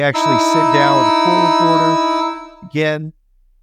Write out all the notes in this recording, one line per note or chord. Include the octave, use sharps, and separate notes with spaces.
D#4 E4 E6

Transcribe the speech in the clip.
actually sit down with a court reporter. Again,